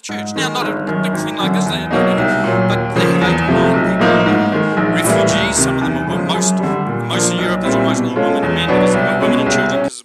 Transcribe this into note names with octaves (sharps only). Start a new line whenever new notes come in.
G#2
D#3 G#3
G1
F#2 D#3
G#1
F#2 D3
E2
B2 F#3 A#3 D#4
C2
A#2 F#3
D#2
C#3 F3 A#3
E2
C3 F3 A3
B1
A2 F3 A#3 D#4
G#2
D#3 G#3
A#1
A2 E3 G3 A#3
C#2
C3 D#3
E2
C#3 F3 G#3
F#2
D3 G3
A#2
F3 A#3 D4
B1
A#2 G3 C4 E4
B2
G#3 C#4 F4 A4
E2
B2 F#3 B3 D4
C2
B2 G#3 C#4
C2
C#4